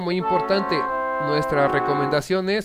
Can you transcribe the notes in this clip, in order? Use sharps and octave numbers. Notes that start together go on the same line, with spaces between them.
A3 C#4 F#4 A4
C5
C4 E4
G#3 C4 D#4 F#4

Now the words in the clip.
muy importante, nuestras recomendaciones